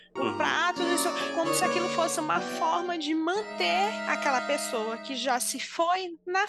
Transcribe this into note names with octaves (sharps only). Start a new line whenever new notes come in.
A#3 F4 G4 A#5 C#6 F6
F#3 A#3 C#4 E4 D5
C#4 G#4 C#5 G#5
D3 E3 D#4 A#4 C#5 D5 D#6
A#3 B4 C#5 D6
F#3 B3 E4 F#4 D5 G5
G#3 D#4 E5 F5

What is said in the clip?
o Uhum. prato como se aquilo fosse uma forma de manter aquela pessoa que já se foi na